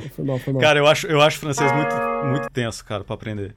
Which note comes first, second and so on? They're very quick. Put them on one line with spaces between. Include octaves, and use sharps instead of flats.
A#3 G#4 C#5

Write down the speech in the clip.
Foi mal, foi mal. Cara, eu acho, eu acho francês muito, muito tenso, cara, pra aprender.